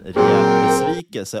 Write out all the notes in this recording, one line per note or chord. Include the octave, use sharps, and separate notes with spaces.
A#2 F#3 C4 G#4 A#4 G5